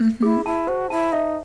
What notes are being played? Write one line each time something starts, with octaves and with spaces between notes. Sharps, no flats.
E4 G#4
E4 A5
F#4 C5
E4 A5
D#4 E5